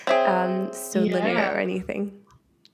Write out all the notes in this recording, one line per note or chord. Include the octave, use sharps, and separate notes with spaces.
C4 G#4 C#5 E5 G5